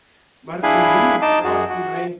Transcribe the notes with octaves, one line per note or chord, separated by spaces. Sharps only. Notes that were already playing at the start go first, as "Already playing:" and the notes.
D4 E4 G#4 F5 G#5 B5
D#4 D#5 A5 D6
F#2 F#4 G#4
F#4